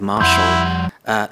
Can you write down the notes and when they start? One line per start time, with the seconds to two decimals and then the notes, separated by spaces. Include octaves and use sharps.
0.21 F2 F3 G3 E4 F#5 C6 G6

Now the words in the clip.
Marshall. Uh,